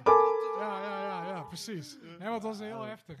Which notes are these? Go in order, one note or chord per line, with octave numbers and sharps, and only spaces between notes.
A4 A#4 G#5 A5 B5 D6